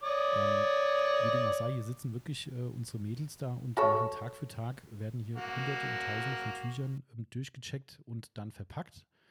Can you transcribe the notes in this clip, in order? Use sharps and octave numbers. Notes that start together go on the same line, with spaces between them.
C#5 D5 D#6
F#4 A4 C#5
A#3 F#4